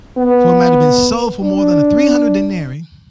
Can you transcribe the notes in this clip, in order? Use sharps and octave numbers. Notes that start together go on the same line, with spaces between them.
B3
D4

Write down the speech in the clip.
For it might have been sold for more than a 300 denarii,